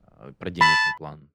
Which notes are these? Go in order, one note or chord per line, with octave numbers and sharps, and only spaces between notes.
A5 B5